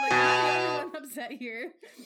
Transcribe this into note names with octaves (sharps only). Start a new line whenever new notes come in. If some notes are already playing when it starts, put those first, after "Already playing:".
Already playing: G#5
B2
G#5